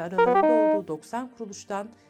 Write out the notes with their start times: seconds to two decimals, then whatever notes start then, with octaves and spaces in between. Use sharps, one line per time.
0.18 A#4
0.26 B3
0.35 G4
0.43 D#4